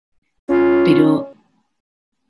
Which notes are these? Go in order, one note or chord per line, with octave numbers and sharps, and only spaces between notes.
C#4 F4